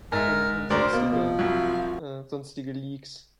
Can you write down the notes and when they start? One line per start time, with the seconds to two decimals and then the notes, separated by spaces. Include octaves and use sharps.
0.12 G#2 A#4 E5
0.70 D2 A#4 C5 D5
0.93 B2 A#3
1.12 F3
1.39 C2 F#3